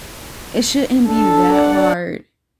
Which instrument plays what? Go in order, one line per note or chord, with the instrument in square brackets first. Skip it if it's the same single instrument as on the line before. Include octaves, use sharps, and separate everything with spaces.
[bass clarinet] D4 [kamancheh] A4
[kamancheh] D5 F#5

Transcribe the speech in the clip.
it shouldn't be that hard